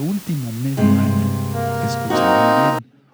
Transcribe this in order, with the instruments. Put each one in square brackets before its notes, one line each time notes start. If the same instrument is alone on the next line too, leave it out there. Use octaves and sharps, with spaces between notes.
[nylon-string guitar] G2 C3 G#3
[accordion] A#3
[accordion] A#3 C4 D#4 [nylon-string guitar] F#4